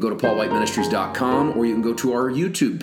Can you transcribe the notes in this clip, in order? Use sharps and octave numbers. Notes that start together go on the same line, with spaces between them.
F#1 F#2 F3 C5 C6
A#4 A#5
G#4 G#5
D#2 D#3 A#4 A#5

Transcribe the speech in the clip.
go to paulwhiteministries.com or you can go to our YouTube